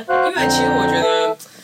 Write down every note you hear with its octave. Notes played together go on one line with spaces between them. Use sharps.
F#4 C5 F5 F#6
F2 D3 C4 A#5 G6
A4 E5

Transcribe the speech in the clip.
因为其实我觉得